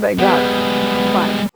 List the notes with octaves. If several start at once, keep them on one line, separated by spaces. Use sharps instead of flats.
G3 G#3 B3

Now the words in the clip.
by God, by